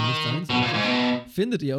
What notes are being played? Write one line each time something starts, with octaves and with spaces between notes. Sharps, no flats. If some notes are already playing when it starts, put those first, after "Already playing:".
Already playing: D#3
B2
A#2
G#2
B2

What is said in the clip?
nicht sein solltet, findet ihr